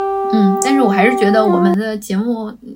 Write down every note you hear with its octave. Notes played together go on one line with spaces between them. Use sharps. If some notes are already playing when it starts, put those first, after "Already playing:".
Already playing: G4
F4